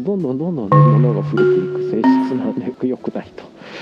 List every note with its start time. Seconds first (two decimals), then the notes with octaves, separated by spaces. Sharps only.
0.72 D3
1.37 F#4
2.04 C4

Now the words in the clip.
どんどんどんどんね物が増えていく性質なんで良くないと。